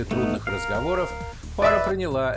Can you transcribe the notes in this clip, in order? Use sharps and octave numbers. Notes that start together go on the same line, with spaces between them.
A3 B3 D#4
A#4 F5
B4 D5 E5 E6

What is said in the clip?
и трудных разговоров пара приняла